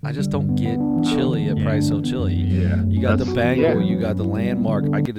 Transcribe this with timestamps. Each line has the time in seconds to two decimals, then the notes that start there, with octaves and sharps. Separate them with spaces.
0.03 D3
0.19 G3
0.34 G2
0.49 B3
0.65 B3
0.80 D4
0.96 E3
1.11 A4
1.27 D3
1.42 A3
1.58 G2
1.73 D4
1.89 E3
2.04 B3
2.20 F#2
2.35 F#2
2.51 F#3
2.66 A3
2.82 G2
2.97 C#4
3.13 B3
3.28 F#4
3.44 E3
3.58 B4
3.75 F#3
3.90 C#4
4.05 G2
4.21 E4
4.36 G3
4.52 B3
4.68 D3
4.83 D3